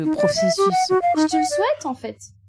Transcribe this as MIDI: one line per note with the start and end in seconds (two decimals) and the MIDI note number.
0.04 0.13 63
0.17 0.31 74
0.36 0.52 76
0.58 0.69 67
0.71 0.84 78
0.89 1.01 66
1.02 1.15 77
1.16 1.26 63
1.31 1.47 78
1.51 1.62 74